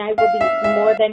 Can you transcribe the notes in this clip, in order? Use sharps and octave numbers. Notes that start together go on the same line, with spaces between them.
F5
E5
E5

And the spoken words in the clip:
I will be more than